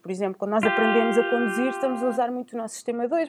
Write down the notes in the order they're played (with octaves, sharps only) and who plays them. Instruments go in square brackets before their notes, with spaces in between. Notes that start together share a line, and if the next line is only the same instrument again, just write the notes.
[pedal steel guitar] F4 G4